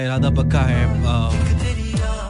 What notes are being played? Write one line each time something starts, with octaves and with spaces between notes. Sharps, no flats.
D1 D#2 B3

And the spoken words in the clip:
इरादा पक्का है। आ,